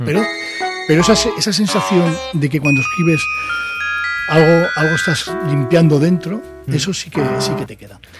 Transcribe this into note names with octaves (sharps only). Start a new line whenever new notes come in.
E4 G#4 A#6 C7 C#7
F#4 F#5
A#1 E4 G#4 A5 C6 D6
F#2
C4
D#7
D#6
D7
F6
G#6
B6
B6
F#6
G6
E4 F#4
C#2 G2 C3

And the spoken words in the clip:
Pero, pero esa, esa sensación de que cuando escribes algo, algo estás limpiando dentro, eso sí que, sí que te queda.